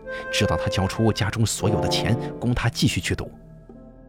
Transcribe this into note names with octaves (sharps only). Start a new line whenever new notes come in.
C5
B2 D3 F3